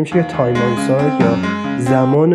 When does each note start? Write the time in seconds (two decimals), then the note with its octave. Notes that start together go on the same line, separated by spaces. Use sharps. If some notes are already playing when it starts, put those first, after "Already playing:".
0.11 D#2
0.33 D#2
0.55 G#3
0.77 C#3
0.99 C4
1.20 F#2
1.43 G#3
1.64 C#3
1.86 C4